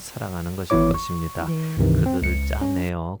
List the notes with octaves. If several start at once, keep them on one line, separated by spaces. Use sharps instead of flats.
G#1 E3 B3 E4 C#5 D6
C#6
C#2 G2 C3 D#3 E3
C4
C#2 C#7
C#4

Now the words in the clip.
살아가는 것일 것입니다. 네. 그들을 짜내어